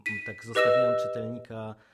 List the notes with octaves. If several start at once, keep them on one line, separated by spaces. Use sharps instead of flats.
B6 D#7
G4 B4 D#5 E6 E7